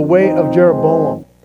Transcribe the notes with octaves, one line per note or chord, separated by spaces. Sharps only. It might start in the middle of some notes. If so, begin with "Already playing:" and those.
Already playing: F2 D#3
C4 D#4
G#3 C4